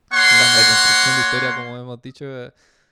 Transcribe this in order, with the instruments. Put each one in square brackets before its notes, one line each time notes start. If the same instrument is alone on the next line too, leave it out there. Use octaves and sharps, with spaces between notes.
[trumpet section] A#3 C#5 F#5 C6